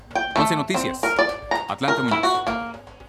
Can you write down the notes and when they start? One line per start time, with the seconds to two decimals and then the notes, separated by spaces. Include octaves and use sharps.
0.15 G5
0.36 A3
0.74 C4
1.03 A#4
1.19 D5
1.51 A#5
1.88 A#4
2.11 E4
2.23 F#4
2.47 A#3